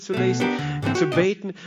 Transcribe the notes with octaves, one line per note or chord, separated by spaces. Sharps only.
B2 A3
B3 D4 G4 A#4
D#2 D3
G#2 D3 E3 C4
F#4 G4
C2 A#2 D4 D#5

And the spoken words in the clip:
zu lesen, zu beten.